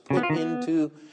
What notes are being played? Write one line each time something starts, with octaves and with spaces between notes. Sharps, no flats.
C#3
B3
F4
D#3
B3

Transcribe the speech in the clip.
put into